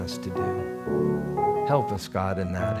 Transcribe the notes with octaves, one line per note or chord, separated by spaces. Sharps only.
F#4
D2 D3 F#3
G#4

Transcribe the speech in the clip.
us to do. Help us, God, in that.